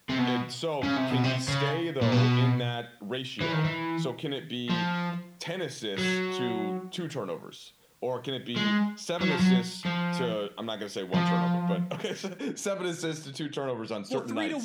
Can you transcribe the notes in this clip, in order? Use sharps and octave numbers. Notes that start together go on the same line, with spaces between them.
C3
B2
C#3
C3
B2
C3
C#3
A#2
B2
E3
D#3
E3
F3
F#3
G#3
F#3
F3
F#3
F3
F3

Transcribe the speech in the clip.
And so can he stay, though, in that ratio? So can it be 10 assists to two turnovers? Or can it be seven assists to I'm not going to say one turnover, but okay, seven assists to two turnovers on certain well, three nights.